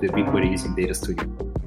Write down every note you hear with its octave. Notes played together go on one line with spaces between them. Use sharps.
G2
C3
C#3
C3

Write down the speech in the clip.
the BigQuery using Data Studio.